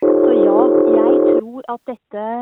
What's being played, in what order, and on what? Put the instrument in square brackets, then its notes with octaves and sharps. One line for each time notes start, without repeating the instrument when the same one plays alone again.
[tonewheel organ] D#4 F4 G4 A4 C5 C#5